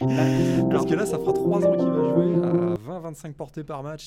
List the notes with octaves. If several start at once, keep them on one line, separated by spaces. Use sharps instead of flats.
C3
C3
F3
C2
G4
G4
A#4
G4
F3
D5
C4
A#4
F3
F3
F3